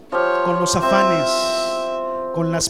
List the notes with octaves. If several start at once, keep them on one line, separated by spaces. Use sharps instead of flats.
F3 G4 C#5 F5
C4 E5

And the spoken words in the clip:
con los afanes con las